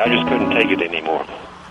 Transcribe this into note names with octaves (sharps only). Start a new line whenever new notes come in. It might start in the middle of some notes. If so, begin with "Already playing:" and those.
E3 B3
C#4
G2
D4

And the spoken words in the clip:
I just couldn't take it anymore.